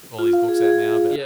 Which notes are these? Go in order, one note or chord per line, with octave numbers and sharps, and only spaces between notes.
F4
F5
G#4
G#4
G#4
G#4